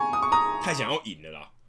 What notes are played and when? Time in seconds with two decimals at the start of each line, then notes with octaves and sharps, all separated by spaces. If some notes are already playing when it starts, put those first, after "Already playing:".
Already playing: G#5 A#5 C#6
0.13 D#6
0.22 C#6
0.32 A#5 D#6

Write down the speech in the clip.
太想要赢了啦。